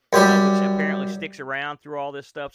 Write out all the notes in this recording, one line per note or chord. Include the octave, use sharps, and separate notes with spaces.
F#2 G3 G4